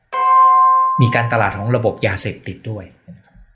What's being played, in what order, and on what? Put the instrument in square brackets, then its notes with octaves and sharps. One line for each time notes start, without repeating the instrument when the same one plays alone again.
[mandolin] C5 F#5 C6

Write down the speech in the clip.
มีการตลาดของระบบยาเสพติดด้วย